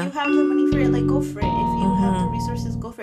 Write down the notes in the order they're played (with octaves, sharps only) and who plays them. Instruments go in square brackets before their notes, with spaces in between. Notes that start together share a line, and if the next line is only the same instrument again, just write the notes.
[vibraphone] D4 F#4
[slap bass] F#1
[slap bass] D#1 A#1 [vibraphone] A#5